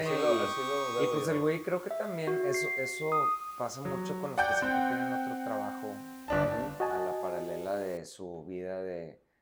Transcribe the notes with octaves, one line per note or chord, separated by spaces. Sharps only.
G4 C#6 D#6
E5
F#4
C7
D#6
F#3
D5 F#5 G5 G6
C4
G1 D4 A5
F#4 D#5 G#5 A5